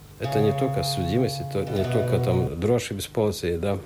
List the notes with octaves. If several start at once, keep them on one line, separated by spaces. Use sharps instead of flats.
C#3
B2
A2
B2